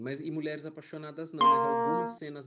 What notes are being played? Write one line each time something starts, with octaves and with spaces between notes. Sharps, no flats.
A#3 C6